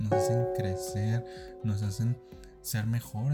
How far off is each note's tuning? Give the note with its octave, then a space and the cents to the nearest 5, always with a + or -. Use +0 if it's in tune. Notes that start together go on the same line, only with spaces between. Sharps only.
F#4 +5 C#5 +0 G#5 -45